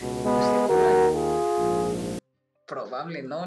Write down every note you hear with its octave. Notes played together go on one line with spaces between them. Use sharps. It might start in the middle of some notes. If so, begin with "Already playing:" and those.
Already playing: C#2 B2
G#3 B3
D#2 D#3 F#4 A#4
F4 G#4
A#1 G#2 F3